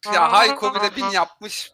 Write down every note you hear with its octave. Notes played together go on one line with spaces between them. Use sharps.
G#3
A#3
C4
C#4
C4
G3
G#3
G3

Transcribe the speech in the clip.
Ya Hayko bile bin yapmış.